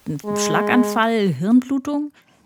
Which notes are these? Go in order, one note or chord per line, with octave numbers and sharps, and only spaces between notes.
G#3